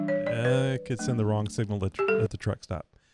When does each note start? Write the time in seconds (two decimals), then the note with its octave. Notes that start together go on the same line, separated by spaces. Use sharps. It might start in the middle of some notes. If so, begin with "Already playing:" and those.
Already playing: E3 G3 D4
0.08 C#5
0.27 D5
0.45 B4
0.99 F#3 A3 D4
1.99 G4
2.08 G3 A4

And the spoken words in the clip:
Uh, it could send the wrong signal at, at the truck stop.